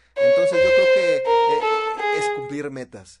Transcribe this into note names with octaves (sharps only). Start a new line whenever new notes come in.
C#5
C5
A#4
A4
G#4